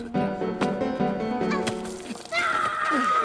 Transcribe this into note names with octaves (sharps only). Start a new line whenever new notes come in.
G3 B3
F#3 A3
G3 B3
A3 C4
G3 B3
A3
B3
F#3 A3